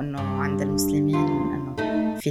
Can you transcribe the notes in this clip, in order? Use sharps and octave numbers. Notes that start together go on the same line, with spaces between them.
G2
E2 F4
A3 D#4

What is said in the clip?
إنه عند المسلمين إنه في